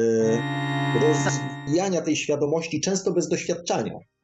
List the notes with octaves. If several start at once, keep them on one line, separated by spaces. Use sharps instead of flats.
C#3 D4 F4 A#6